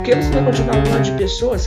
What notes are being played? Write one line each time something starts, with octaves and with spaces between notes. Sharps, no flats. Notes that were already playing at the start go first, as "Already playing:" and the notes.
Already playing: F#3
D3
C#3
C3
C#3
C#3
C3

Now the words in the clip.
que você vai continuar lá de pessoas